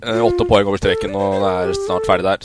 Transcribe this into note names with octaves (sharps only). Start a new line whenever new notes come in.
F4
A4
D5
C5
C5
A#4
G4
A4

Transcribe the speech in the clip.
Eh, Åtte poeng over streken, og det er snart ferdig der.